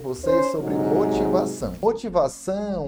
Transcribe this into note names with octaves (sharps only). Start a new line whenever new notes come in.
C#4 C5
G#2 C3 F#3 G#3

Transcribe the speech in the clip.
vocês sobre motivação. Motivação